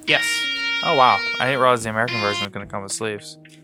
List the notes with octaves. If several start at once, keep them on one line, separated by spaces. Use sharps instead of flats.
A#4
F4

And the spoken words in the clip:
Yes, Oh wow. I didn't realize the American version was gonna come with sleeves.